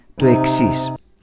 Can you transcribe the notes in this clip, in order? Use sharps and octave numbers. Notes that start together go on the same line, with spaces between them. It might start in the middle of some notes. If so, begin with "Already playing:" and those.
C3 D#4